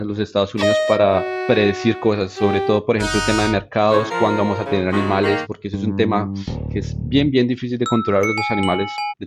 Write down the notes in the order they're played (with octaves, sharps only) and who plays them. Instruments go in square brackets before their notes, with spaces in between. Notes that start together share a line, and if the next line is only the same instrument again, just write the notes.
[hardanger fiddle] D#5
F#4
G4
[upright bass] F1 G2 [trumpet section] D#4 [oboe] F#5
[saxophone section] A2 C#3 C#5
F3 A#4
D#2 C#3
G2 C#3 F#3 G#3 D#4 F#4
D#3 A#3 D#4
[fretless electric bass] G2
D1
[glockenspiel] E6
C#7
G#5
F#7
G#5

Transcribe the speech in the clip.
en los Estados Unidos para predecir cosas, sobre todo, por ejemplo, el tema de mercados, cuándo vamos a tener animales, porque eso es un tema que es bien, bien difícil de controlar los animales. De